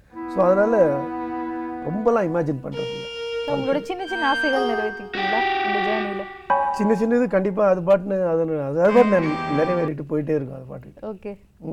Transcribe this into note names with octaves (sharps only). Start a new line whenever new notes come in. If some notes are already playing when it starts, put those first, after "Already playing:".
B3 E4
A#4
A#3 G6
F#4 G#4
F#4 G4
C#5 G5 G#5 B5 C#6 G6
G#3 C5
E2 G4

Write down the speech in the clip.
ஸோ அதனால் ரொம்பலாம் இமேஜின் பண்ணுறதில்ல உங்களோட சின்ன சின்ன ஆசைகள் நிறைவேற்றிக்கிட்டீங்களா இந்த ஜேர்னியில் சின்ன சின்னது கண்டிப்பாக அது பாட்டுன்னு அது அது பாட்டு நான் நிறைவேறிட்டு போயிட்டே இருக்கும் அது பாட்டுக்கு ஓகே